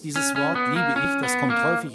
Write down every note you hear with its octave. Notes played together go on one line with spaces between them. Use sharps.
C#4
C#4
B3
A#3
C#4
B3
A#3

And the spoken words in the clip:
dieses Wort liebe ich, das kommt häufig